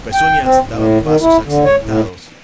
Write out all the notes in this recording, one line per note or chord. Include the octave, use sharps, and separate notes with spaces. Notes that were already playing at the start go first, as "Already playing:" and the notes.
G5
C4
A2
D#3
E4
D3
C#5
A2